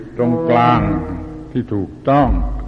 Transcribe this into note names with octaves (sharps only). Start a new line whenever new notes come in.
E3
D#3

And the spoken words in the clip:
ตรงกลางที่ถูกต้อง